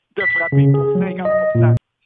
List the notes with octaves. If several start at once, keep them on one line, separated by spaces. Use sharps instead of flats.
B6
C#3
G#4
F#3
D#5
A#2